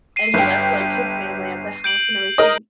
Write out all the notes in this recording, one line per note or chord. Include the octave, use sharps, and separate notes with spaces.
C7 D#7
G1 G5
G6 D7 F#7
A#4 D#5